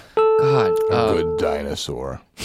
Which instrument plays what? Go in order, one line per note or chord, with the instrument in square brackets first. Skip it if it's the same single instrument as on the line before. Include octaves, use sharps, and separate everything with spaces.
[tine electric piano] A4 E6